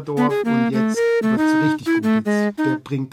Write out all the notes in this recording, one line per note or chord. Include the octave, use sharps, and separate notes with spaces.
B3
G#4
A#3
A3
A#4
A3
D#4
E4
A3
G#3
D#4